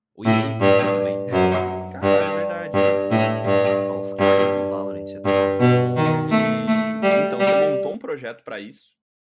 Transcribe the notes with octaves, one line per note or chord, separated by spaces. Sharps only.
A2
G2
F#2
G2
G2
A2
G2
G2
G2
B2
D#3
A3
A3
G3
G3